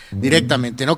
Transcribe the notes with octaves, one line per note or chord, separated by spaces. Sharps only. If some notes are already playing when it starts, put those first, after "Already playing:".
G2
B3
A3
B2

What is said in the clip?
directamente, ¿no?